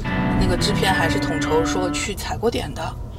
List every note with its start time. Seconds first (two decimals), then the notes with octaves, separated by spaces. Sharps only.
0.05 C#2 F#2 B2 D3 E4 A5
0.58 G2 E3 A#3
0.82 C#3 D4
1.40 D3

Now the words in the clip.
那个制片还是统筹说去踩过点的，